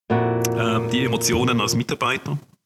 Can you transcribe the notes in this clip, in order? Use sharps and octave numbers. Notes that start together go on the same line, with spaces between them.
F2 A#2 E4 F#4